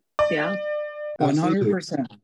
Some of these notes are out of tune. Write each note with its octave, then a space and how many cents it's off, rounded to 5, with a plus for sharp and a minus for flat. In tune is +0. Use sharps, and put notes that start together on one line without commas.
D5 +25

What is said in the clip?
yeah, one hundred percent,